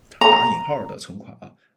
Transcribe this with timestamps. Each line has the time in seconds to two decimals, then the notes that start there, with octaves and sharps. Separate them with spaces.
0.21 A#5